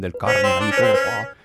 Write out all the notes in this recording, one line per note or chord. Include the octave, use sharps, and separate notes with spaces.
B4
C#4 C5
C4
D4
C#4
C5
C4
C#4 B4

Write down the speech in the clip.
del Carmen, ahí todos ah,